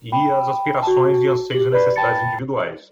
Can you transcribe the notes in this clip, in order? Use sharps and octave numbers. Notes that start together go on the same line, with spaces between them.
G5 B5
F#4 A5
G4 F#7
B4 D5 B5
G5 A5 B5 A6 C#7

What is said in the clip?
e as aspirações e anseios e necessidades individuais.